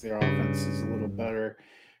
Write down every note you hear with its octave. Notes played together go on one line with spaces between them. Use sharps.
G2 C#3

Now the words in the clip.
their offense is a little better,